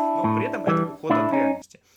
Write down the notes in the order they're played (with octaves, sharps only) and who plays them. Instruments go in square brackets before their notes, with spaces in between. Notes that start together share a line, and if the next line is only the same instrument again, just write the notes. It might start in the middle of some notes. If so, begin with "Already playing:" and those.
Already playing: [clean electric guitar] D4 E4
A2
E3 G3
A2 D4 E4
C#4 D#4